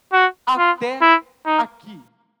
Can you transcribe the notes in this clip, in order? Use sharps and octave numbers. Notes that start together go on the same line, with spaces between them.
F#4
F4
E4
D#4